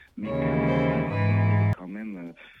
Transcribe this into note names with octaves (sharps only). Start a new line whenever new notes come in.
D#2 C#3 E3 C#5
C5
G#2 E3 B4